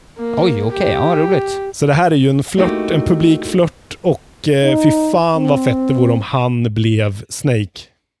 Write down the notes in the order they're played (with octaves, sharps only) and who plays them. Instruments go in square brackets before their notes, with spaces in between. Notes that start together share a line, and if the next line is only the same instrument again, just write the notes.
[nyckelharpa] A#3
G4
[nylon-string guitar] A3 A#3 D#4 E4 F#4 G4
[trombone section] D#4
C4